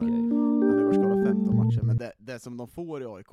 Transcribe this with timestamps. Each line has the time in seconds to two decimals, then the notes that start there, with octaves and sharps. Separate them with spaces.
0.01 A#3
0.31 D4
0.62 G4
0.92 G3
1.22 A3
1.52 A#2
1.82 A#2